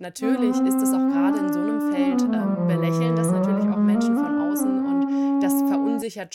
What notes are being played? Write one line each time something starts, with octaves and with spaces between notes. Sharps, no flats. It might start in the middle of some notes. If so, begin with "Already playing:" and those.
C4
B3
C4
C#4
D4
C#4
B3
A3
G3
F3
E3
F#3
G3
G#3
G#3
A#3
D4
C4
C#4
C#4